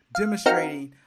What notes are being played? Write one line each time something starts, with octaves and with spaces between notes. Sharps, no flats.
F5
C4 D#4 F#4 A#4 F5 A#5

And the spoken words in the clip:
demonstrating